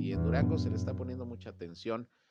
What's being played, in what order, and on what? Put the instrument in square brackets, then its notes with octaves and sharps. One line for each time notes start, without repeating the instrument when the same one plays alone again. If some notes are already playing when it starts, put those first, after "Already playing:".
Already playing: [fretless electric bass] A2 E3 B3 D4
[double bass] E2
[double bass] F#2 [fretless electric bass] A2 E3 B3 D4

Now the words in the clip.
Y en Durango se le está poniendo mucha atención,